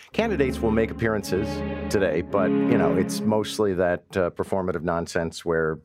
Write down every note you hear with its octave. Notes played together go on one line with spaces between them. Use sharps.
D2 C#3 E3 G#3 C4
D#2 D3 F3 G#3 C#4
C#3 F3 G#3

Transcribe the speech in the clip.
Candidates will make appearances today, but you know it's mostly that uh, performative nonsense where